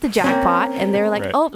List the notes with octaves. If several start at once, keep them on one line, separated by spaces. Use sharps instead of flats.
A#3 C4 C#4